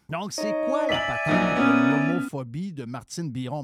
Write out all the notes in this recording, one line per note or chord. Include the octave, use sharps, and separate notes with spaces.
D#4 C#5 D#5 A#5
D5 E5 G#5 B6 F#7
A#1 F#3 D#4 A#4 F#5 D#6
B3 C#4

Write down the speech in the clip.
Donc, c'est quoi la patente de l'homophobie de Martine Biron?